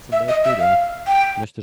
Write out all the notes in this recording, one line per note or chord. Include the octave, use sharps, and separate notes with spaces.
E5
D#5
E5
F5
G5